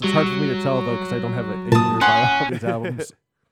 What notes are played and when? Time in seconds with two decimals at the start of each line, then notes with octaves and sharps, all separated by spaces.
0.04 F#3 G3
1.72 A#2 A5 D#6
2.01 C#4 F#5 G#5 C6